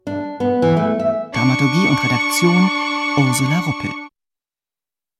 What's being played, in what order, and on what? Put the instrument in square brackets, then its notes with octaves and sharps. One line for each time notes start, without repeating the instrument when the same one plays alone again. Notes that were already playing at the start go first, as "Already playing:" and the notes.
[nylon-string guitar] D4
B3
E3
A3
E5
[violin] D4 C#6